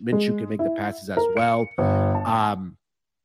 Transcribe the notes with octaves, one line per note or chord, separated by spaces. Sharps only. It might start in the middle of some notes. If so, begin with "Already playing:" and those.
G#3
E4
A#4
C#7
G1
A5